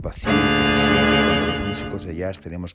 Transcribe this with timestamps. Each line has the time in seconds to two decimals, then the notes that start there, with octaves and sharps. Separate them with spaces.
0.23 D2 A#2 D3 G#4 F5 F#6